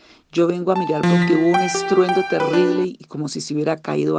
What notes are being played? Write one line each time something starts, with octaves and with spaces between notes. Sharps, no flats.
A5
F3
B6
G5
G4
G5
B4
D4